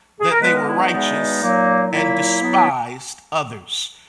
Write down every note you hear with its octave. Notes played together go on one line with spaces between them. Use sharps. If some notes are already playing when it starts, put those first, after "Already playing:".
G#4
A#4
E2 B2 G#3 B3 B4
A#4
E4
D#4
E2 B2 G#3 B3
A#2 F#3 A#3
A#2 F#3 A#3 E4
B2 F#3 B3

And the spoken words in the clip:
that they were righteous and despised others.